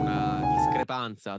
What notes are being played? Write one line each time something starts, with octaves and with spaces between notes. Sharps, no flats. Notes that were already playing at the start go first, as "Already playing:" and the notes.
Already playing: D2 C3 D#3 G3 F#5
F#5
G#5
A5
G#5